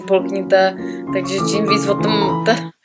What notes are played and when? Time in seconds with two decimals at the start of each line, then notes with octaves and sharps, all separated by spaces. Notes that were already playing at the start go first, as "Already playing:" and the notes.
Already playing: F#3 B5
0.18 A#3 C#4 F4
0.47 F#3
0.77 A#3 C#4 F4
1.07 C#3 C6
1.23 C#6
1.38 E3 A3 C#4 E4 D6
1.53 C#6
1.68 C#3 D6
1.88 C6
1.98 E3 A3 C#4 E4
2.07 B5
2.22 A#5
2.28 E3 B5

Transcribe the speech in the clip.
polkněte, takže čím víc o tom ten,